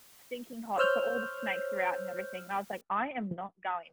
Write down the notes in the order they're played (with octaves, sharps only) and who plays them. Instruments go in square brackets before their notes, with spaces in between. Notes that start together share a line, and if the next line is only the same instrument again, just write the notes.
[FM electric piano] C5 C#5 E6 F6 G6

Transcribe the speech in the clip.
stinking hot. So all the snakes are out and everything. And I was like, I am not going.